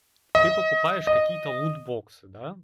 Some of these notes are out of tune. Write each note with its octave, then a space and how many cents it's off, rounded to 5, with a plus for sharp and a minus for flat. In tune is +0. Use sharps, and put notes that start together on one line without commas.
D#5 +30
D#5 -10